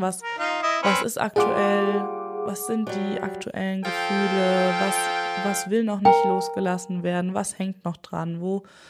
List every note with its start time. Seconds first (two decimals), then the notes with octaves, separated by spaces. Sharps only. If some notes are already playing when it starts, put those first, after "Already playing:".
0.22 A#4
0.38 D#4 F4
0.62 E4 D#5
0.83 C4 C#4 B4
1.36 G3 A#3 F4 G#4 F#5 D6
2.87 F#3 G3
3.84 F3 A4 F5 G5
6.05 A#4 G5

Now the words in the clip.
Was, was ist aktuell? Was sind die aktuellen Gefühle? Was was will noch nicht losgelassen werden, was hängt noch dran, wo